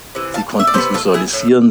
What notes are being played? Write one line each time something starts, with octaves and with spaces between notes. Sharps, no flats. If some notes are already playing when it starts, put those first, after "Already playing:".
C3 E3
F5 A5
E5
D5
C3 E3 B3 A4 C5
F4 A4
E4 G#4
A2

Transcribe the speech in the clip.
Sie konnten es visualisieren.